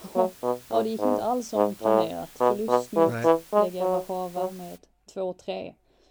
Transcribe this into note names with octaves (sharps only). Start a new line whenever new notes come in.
F#3
B2
A2
G#2
G#2
A2
B2
B2
E3
E3
G#3
F#3
F#3